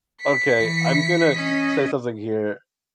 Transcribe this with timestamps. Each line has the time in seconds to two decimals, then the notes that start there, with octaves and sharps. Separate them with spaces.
0.21 B6 C#7
0.61 E3
1.34 C#4 D#5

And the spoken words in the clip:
Okay, I'm gonna say something here,